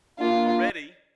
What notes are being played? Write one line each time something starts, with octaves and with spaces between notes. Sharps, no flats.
A#3 D4 F4